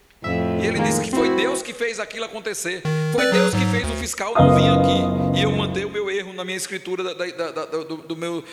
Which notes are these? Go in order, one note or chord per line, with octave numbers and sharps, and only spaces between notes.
F2 A2 F3 E5
D#3 G#3 A#3
C4 E4 F#4
D#3
C4 B4 D5
F#3 G#4 B4
G#2 F#3
D2
F#1 C#2 B3 D#5 F5 D#6